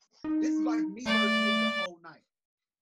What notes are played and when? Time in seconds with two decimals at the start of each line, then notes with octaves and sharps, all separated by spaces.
0.24 D#4
1.06 A3 D5